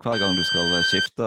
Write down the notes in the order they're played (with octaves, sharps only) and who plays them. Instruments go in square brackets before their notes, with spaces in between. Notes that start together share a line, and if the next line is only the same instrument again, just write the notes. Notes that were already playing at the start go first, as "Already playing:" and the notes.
[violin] G6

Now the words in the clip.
hver gang du skal skifte